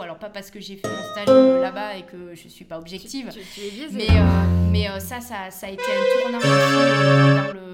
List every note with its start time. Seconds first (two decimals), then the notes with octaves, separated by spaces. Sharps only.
0.84 D#5
1.27 C4
4.09 F2
5.78 B4 C5
6.39 C#3 C#5 D5 E6 G6 A6